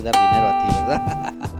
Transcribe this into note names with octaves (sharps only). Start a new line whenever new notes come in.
G4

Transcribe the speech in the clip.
a dar dinero a ti, ¿verdad?